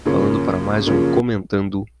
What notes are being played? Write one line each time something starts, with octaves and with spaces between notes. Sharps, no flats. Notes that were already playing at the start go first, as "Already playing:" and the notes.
F#2 C#3 F3 A#3 C#4
F#2 C#3 F3 A#3 C#4